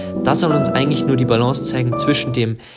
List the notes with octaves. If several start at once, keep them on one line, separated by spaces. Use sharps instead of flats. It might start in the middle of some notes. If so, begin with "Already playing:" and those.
Already playing: F#2 D5
E3 G3 B3
F#2 E5 E6
E3 G3 B3
D2
C#3 E3
D2 D5 D6